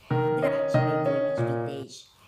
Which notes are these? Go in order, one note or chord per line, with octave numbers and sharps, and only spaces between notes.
D#3 A#4
C#4 D#5
D#3 D#5
C#4
A#2